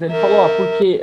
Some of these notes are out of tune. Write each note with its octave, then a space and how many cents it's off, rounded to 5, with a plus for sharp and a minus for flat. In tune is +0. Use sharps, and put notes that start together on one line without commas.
A#4 -15 E5 -20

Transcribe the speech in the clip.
Daí ele falou, ó, porque.